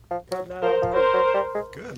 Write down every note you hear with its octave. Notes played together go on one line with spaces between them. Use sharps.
F3
F#3
F3 A#4 C5
F3
F#3 A#4 C5
F#3
G3
G#3